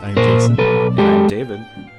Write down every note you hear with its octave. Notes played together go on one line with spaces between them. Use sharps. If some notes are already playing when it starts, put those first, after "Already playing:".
A#2 A#4 C5
B1 A4 B4
G#3 G4 A4